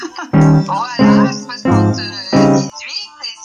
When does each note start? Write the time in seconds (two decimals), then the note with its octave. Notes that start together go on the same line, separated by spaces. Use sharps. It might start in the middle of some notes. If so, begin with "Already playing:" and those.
0.33 D#3 G3 C#4
0.99 C#3 G#3 C4
1.65 G#2 F3 C4
2.33 C#3 G3 C4 D#4 G4